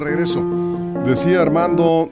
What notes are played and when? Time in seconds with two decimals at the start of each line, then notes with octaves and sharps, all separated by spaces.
0.08 F3
0.30 F3
0.52 F3
0.74 F3
0.95 C#4
1.17 C#4
1.39 G#3
1.60 F3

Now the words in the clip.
regreso. Decía Armando